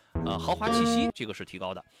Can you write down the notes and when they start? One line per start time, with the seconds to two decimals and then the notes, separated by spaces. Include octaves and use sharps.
0.15 E2
0.67 A#3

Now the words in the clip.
呃，豪华气息这个是提高的。